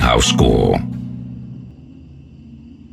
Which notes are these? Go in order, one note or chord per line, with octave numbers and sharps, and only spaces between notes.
B2 F#3 A3 B3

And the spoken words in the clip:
house ko.